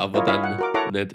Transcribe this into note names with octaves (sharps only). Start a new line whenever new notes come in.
E4 F4 A#4 C#5 D#5
E4 C#5 D#5 F5 G#5 B5
F#5
F#4 A#4 D6
E4 A4 C#5 F#5 A#5 D6